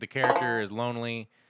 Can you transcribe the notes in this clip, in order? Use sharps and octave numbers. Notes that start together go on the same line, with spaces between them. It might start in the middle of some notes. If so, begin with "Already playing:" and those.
F3
C#4
F3